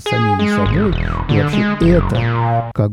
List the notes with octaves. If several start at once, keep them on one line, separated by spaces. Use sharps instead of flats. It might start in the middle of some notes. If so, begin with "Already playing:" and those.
G#4
G#3
G#1
E1
D3
G#3
F#1
A#2